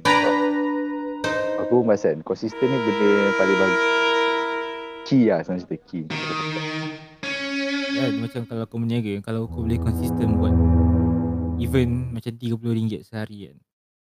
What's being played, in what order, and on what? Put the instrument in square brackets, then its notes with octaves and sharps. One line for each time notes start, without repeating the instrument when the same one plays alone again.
[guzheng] D4 G5 G#5 [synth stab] B4 A#5
[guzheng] D#4 C5
[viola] E4 A#4
[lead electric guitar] D#3
C#4
[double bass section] E2 G#2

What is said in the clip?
Sebab aku pun perasan consistent ni benda yang paling bagus. Key lah sebenarnya cerita key. Cakap-cakap. Ya dia macam kalau kau berniaga kalau kau boleh konsisten buat even macam RM30 sehari kan.